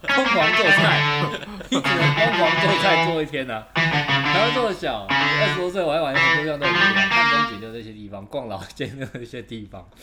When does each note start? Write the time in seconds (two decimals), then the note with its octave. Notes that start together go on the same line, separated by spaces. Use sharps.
0.09 C#4
0.26 A#3
0.42 A3
0.53 A3
0.66 G3
0.77 E3
0.90 D3
1.86 C#3
2.01 D3
2.17 E3
2.33 F3
2.45 E3
2.57 E3
2.69 E3
3.77 E3
3.93 D3
4.09 C#3
4.25 D3
5.10 C#3
5.20 D3
6.16 E3
6.64 F3
6.75 F3
6.80 G3
6.96 G3
7.12 A#3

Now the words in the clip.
疯狂做菜，你只能疯狂做菜做一天啊。台湾这么小，你二十多岁玩玩很多地方都无聊，看风景就这些地方，逛老街就这些地方，